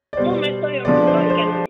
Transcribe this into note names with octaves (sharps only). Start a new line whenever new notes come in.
D5
B2 G3 B3 C5
D3 F3 G#3 B3 D5
C5
C5